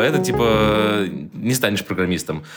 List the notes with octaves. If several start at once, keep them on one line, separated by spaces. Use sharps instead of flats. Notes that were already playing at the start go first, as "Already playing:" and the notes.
Already playing: F#4
F#3
C#2 G#4
C#2
F#3 A4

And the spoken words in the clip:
это, типа, не станешь программистом.